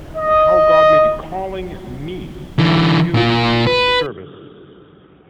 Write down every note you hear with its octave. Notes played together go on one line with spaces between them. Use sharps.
D#5
D3 E3
A#2 F4
B4